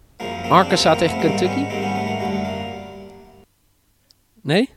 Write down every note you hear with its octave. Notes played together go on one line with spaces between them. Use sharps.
F#2 C#3 F3 A#3
A#3 C4
C4 D4
F#2 C#3 F3 A#3 C4
A#3 C4
A#3 C4
A3 B3
G#2 D#3 G3 A#3 C4
B3 C#4
G#2 D#3 G3 A#3 C4
B3 C#4
A3 B3
A#3
F#2 D3 G3 A3
A#3